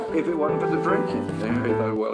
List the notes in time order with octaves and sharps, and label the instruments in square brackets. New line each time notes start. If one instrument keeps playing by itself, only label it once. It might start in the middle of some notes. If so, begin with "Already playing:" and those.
Already playing: [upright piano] A4
[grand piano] G3
G3
[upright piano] G4
[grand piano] E3 [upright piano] A4
[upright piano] G4
[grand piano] E3
[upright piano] A4
[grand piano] F#3 [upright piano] G4 B4
[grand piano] G2
E3
A2
[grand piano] A2 [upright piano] A4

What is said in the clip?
if it wasn't for the drinking. And they thought, well,